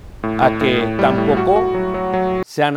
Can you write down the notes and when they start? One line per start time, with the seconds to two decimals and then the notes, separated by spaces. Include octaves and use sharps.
0.23 A2
0.42 A2
0.61 A2
0.81 A2
0.99 G3
1.18 A2
1.37 F#4
1.56 F#4
1.74 F#3
1.94 F#3
2.14 F#3